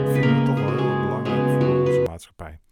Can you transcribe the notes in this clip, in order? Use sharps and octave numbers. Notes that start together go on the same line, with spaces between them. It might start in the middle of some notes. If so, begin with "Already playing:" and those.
Already playing: C#3 G#3 B3
B4
A#3 A#4
G#4
F#4
G#3 G#4
C#3 F#3 G#3 B3 G#4
F#3 F#4
B4